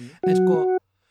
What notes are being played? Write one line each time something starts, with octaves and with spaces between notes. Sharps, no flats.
F#3 F#4